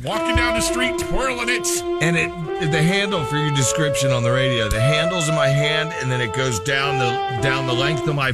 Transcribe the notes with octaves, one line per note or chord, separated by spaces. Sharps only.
E4
F4
F4
G4
A4
C#5
C#5
E5
E5
A4
G4
E4
F4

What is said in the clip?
walking down the street twirling it. and it the handle for your description on the radio. The handle's in my hand, and then it goes down the down the length of my